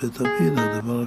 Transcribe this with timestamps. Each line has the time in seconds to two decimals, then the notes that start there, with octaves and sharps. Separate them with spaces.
0.25 G#4
0.57 D#4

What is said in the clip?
בית דוד, הדבר